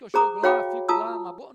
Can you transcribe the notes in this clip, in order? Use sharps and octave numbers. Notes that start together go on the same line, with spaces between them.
G#4 C5 A#5 D6 D#6
F#4 C#5 F5 G5 B5 D6
F4 A5 A#5 D#6 E6